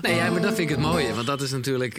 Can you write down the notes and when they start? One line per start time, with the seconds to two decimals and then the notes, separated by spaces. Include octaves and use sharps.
0.07 B1 A#2 C5 E5 D6
0.25 A3 A#3
0.71 A#1 E2
0.92 A4 C#5 F5 G5 G#5 A#5